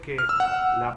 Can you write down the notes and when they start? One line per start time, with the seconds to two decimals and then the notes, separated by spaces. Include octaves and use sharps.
0.18 F6
0.29 E6
0.40 F#5